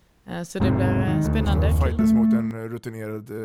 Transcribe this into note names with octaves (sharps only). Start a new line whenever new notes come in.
E1 G#2 C3
D#3
D2
F#1 D#2
A3